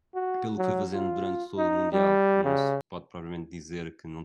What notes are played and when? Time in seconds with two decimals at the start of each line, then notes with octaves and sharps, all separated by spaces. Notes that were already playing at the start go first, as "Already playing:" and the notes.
0.15 F#4
0.58 F#3
0.94 F4
1.58 D#4
1.92 G3
2.44 C#3